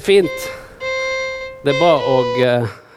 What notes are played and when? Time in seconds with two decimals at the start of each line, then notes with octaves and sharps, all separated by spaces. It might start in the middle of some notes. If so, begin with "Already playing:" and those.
0.24 C5
0.81 C5
1.69 C5
1.98 B4